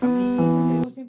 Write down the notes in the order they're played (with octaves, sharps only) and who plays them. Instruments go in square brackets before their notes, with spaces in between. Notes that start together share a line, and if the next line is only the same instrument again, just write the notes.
[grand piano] B3
E3